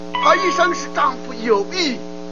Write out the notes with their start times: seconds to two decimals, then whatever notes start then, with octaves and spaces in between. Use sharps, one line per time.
0.15 B5
0.23 C#6
0.31 C#5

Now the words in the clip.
她一生是丈夫有益。